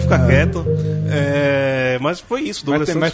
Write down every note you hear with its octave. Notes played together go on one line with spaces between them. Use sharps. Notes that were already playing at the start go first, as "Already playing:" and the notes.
Already playing: E2 C3 F3
F#4
G4
G#2 D#3